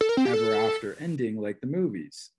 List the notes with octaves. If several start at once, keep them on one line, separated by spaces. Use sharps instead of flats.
A4
A#4
C4
G4
A4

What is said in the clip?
ever after ending like the movies.